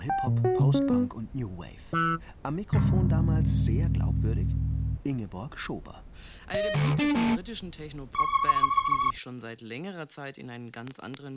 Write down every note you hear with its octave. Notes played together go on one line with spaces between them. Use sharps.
G5
A#2
F#4
C#3
C#4
B3
E3
C2 G#2 D3
D#5
D2
D4
A#3 G#4
C#6